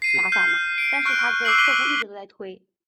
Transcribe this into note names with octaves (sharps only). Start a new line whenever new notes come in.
C7 D#7
F6 G6 C7
D7
C#6 F6 F#6 D7
D6 E6 F#6 C7 F#7
D6 B6 D#7 F#7 G7